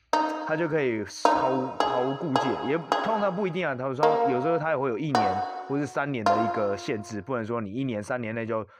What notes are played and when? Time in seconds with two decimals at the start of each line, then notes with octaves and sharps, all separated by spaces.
0.13 D#4
1.25 D#4
1.80 G#4
2.36 G#4
2.92 G#4
4.03 A#3
5.15 F#4
6.26 F4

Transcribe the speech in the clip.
他就可以毫毫无顾忌，也通常不一定啊，他说有时候他也会有一年或是三年的一个限制，不能说你一年三年内就